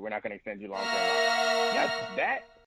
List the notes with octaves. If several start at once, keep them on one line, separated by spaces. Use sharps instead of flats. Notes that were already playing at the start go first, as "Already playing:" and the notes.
A#3 E5 F#5 C#6 F6 A#6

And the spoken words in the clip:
We're not going to extend you long term or nothing." yeah, That's that